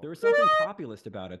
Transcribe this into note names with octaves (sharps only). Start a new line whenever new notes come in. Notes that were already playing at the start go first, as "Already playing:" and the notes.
A#4
D5
D#5